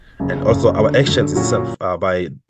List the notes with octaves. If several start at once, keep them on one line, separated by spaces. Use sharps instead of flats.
F#1 F#2 C#3
F#1 F#2 C#3
F#2 D3 F#3
F#2 D3 F#3
A#2 F#3 C#4 F#4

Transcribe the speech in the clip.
and also our actions itself by